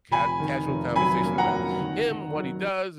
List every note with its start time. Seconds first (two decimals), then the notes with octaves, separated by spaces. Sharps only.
0.11 F1 G#5 B5
0.40 D#3
0.68 F1
0.96 F#3 G#5 B5
1.23 A#3
1.38 F#5 A#5
1.52 F#3
1.80 D#3
2.08 D#3
2.36 F#3